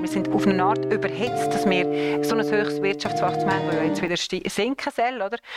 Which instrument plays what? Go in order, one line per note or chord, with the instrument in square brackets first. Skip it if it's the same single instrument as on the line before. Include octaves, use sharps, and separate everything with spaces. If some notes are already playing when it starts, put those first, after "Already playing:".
Already playing: [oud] D#4
[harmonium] C3
[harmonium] D3 [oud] F4
[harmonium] D#3 [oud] F4
[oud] F4
D#4
[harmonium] A3 [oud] D4
[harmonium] G3